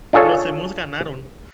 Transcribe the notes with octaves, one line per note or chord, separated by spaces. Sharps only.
D4 F4 G#4 A4 C#5